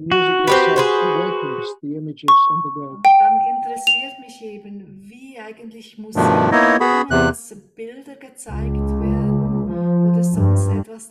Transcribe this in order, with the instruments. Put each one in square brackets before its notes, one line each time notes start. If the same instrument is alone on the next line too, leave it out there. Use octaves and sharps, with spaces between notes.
[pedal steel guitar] F#4
[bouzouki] C4 G4 B4
G#4 B4 C5
[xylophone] C#6
G5
F7
[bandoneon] G2 B2 D#3 F3 A3 D4
A#3 B3 D#4 E4 C#5 D#5
B3 F#4 G#4 B5
E2 C3 F#6
[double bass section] C#2
F3
G2